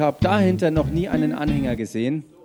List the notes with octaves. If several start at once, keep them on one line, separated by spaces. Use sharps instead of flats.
G#2 A3
C#2
B3 C4
E1 C2 C#3 A3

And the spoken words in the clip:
habe dahinter noch nie einen Anhänger gesehen,